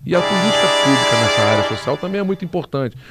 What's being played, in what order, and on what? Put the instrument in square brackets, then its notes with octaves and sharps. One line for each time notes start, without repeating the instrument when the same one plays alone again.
[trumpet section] G3 G#3 D4 E4 G#4 D5